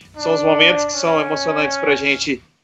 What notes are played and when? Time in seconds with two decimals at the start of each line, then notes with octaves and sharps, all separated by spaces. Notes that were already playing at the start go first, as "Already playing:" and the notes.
0.17 D4
0.91 C#4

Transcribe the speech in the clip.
São os momentos que são emocionantes pra gente,